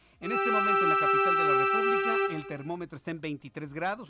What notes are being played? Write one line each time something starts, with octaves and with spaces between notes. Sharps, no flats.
G4 E6